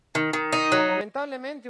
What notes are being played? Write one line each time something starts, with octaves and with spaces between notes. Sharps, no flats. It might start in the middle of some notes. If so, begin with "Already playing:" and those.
D#3
D#3
D#4
F#3